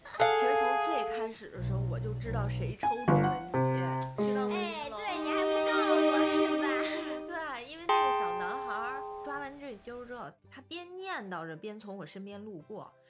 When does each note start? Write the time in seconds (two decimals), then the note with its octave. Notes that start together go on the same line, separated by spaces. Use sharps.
0.20 G#4 A4 F5 F#5 G#5
1.57 B1
2.24 B1
2.83 G#5
3.08 G1
3.24 F#5
3.54 C3
4.18 G#3
5.11 D#4 G4 D#5
7.89 G#4 G5 A5 C6